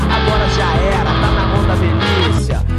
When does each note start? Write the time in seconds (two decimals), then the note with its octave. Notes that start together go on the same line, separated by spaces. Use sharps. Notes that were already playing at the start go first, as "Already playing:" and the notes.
Already playing: D3 F3 G#3
0.11 G4 A4
1.06 A2 E3 G#3
2.01 G#4 A#4
2.21 A#4